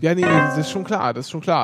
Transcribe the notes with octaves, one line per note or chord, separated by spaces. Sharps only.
C4 F#4 C5 C#5 D#5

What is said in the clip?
Ja, nee, das ist schon klar, das ist schon klar.